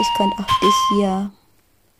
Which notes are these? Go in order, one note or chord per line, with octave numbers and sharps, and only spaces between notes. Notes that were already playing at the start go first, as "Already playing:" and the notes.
Already playing: A#5
C6
C6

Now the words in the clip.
ich konnte auch dich hier